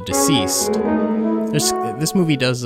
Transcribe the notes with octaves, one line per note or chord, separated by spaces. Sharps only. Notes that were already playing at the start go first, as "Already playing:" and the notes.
Already playing: B4
C#4 G#4
F#4
G#3
A3
G#3
A3 D#4
E4
F#4